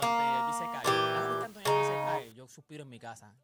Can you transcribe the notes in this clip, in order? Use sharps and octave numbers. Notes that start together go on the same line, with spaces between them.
A#3
A#2 E3 G4
C#3 D#4